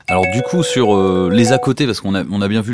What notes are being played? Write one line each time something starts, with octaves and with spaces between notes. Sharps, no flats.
F#5 C#7 E7
C#5 C#7 E7
B4
B4
B4
F#5
B4
B4
B4
F#5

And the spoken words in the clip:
Alors du coup, sur euh, les à côté, parce qu'on a, on a bien vu